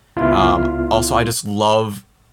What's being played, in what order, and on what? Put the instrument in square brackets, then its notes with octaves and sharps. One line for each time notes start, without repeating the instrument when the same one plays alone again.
[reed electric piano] C#2 B3 E4 F4 C6 F6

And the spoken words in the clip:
Um, also, I just love